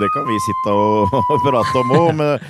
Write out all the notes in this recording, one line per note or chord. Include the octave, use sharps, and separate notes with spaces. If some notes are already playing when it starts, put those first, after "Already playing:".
Already playing: D#6
C6
C6
B5
B5
D6
C6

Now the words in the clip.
det kan vi sitte og, og prate om òg,